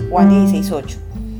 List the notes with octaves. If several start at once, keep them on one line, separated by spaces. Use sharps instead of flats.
G3